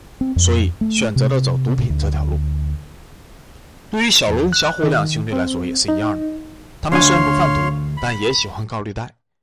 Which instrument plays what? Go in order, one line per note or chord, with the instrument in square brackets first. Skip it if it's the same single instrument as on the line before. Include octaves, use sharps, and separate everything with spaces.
[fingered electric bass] C4
F2
A3
C3
D2
[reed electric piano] E2
F#6
D#3
C4
D#4
[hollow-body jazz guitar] D2 D4 G#5 [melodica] C#5 F5 C6
[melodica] B5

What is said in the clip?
所以选择了走毒品这条路。对于小龙、小虎两兄弟来说也是一样的，他们虽然不贩毒，但也喜欢高利贷，